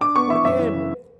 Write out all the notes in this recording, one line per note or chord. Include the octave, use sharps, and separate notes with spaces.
D4 D6
B3 C#6
E3 E5
F#2 E5
E3
C#3